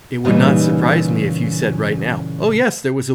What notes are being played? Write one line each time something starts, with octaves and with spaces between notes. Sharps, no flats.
A#2 C#3 E3 G3 D#4